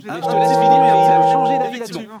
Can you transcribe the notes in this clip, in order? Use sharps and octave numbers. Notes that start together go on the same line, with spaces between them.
E3 A#4 B4 C#5 G5